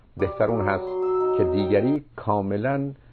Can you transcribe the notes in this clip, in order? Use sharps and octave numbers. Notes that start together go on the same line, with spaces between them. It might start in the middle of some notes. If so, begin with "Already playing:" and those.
G3
F#3
C6
E6
D#4
G5
G5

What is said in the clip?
بهتر اون هست که دیگری کاملا